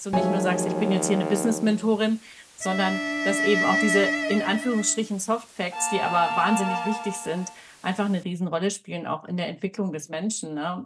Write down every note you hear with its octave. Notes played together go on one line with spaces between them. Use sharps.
D#2 F3 F#3 G#3 F#4 C#5 E5 G#5
D4 E5
A#3 A5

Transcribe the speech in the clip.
du nicht nur sagst, ich bin jetzt hier eine Business-Mentorin, sondern dass eben auch diese in Anführungsstrichen Soft Facts, die aber wahnsinnig wichtig sind, einfach eine Riesenrolle spielen, auch in der Entwicklung des Menschen ne?